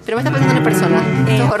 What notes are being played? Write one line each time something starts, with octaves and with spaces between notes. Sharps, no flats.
C3
D3
D3 F#3
D#3
G3
D3 F#3
F#3 A3
D3
C3
C3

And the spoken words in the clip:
Pero me está faltando una persona. Eh, Esto es ¿Juanjo?